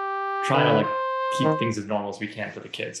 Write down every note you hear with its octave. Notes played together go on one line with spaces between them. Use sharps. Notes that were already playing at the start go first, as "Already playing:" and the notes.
Already playing: G4
D3 B4
C5
D#3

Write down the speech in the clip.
try to like keep things as normal as we can for the kids.